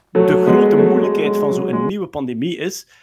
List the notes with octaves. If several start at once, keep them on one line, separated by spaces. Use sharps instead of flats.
F#3 A3
G#3 B3
F#3 A3
G#3
G#3
F#3
G#3